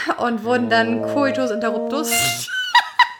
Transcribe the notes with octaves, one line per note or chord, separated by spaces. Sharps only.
A2
D#5
A#3
F5